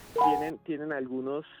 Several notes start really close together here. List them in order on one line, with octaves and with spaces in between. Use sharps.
A#4 B5 F#5 G#5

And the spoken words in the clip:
tienen, tienen algunos